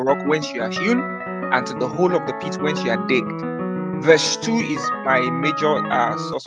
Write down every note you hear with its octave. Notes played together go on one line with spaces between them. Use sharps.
F#3 E5
C#4
C#4
F#3
F#3 D#5
B3
E5
B3
E5
F#3
C#4 D#5
A3
D#3
D#3
C#4
A3
F#3
F#3
B4
C#4 C#5
G#3
E3
E3
B3
F#3
D#3
D#3
C#4 B4
A3
D#3
D#3
B3 C#5
D#5
G#3 C#5
E3 D#5
E3
C#4 D#5
G#3
D#3 D#5
C#5
D#3 D#5
E3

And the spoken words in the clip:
rock whence you are hewn, and to the hole of the pit whence you are digged. Verse 2 is my major uh, source